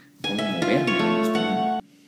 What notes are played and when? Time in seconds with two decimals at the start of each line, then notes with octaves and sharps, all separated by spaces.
0.24 G#5
0.38 E5
0.62 F4
0.87 C#5
0.99 A3
1.35 F#5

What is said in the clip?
cómo moverme en este mundo.